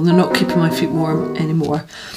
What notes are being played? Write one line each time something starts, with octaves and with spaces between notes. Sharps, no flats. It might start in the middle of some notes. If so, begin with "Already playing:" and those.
D#4
F#3 B3 C4
D#4
C3 D#4
E4
D#3 G3 B3
F#4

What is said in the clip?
They're not keeping my feet warm anymore.